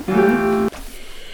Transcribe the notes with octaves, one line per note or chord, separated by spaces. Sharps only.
E3 A3 F4 G4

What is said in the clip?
mhm.